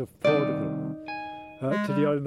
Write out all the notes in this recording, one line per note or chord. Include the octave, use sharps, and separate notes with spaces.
C2 D#3 D#4 D5
G#5
G#3
G3